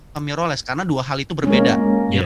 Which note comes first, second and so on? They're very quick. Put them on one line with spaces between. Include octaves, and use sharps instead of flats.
C#4 G#3 A#4 A#3